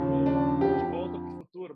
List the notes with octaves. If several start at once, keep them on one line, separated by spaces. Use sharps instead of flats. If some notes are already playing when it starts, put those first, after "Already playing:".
Already playing: D#2 C#3 F3
D4
F2 D3 F3 G4